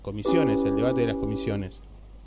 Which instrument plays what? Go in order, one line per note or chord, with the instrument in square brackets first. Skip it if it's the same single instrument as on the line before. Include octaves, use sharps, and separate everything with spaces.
[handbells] C#4 E4 G4 B4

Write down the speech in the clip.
comisiones, el debate de las comisiones.